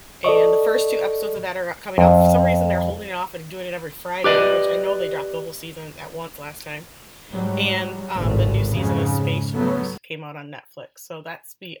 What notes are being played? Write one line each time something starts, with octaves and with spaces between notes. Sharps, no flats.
A4 D5 D#5 C#6
F2
G4 B4 D5 D#5
G#2 F#3 G3
G#1 C#2 A2
F2 G#2 C#3
F#3 A3 B3